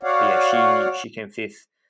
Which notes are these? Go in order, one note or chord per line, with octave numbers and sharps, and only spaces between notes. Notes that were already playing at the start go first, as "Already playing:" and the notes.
F#4 C#5 D5 F5 F#5